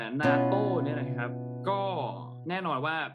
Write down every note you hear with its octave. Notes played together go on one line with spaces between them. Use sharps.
B2 B3 C#4 E4 F4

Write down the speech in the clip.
นาโตเนี่ยนะครับก็แน่นอนว่า